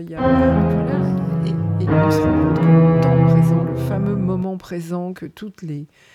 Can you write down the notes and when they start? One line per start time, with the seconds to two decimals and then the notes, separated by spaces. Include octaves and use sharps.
0.17 E2 C#3 C4
0.52 G#3
0.85 F#2 C#3 F#3
1.20 E3
1.54 G#2
1.88 D#3
2.22 E2 C#3
2.56 E3
2.90 E2 C3
3.59 E2 C3